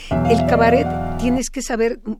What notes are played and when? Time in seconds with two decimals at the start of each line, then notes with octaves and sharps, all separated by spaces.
0.11 E2 B2 F#3 E5
0.25 F5
0.39 E5
0.48 D5
0.53 D#5
0.67 F5
0.86 F#5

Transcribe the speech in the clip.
el cabaret tienes que saber,